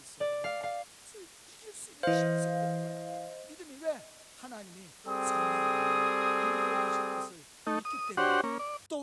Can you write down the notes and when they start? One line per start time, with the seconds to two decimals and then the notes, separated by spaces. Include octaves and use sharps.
0.20 D5
0.44 F5
0.63 F5
2.03 E3 C5 D#5 F5
5.07 G3 C4 G#4 A4 D#6
7.67 A3 D#4
7.85 D#6
8.17 D4 F#4 G4 C5 C#5 F#5
8.44 A#3 C#4
8.59 D5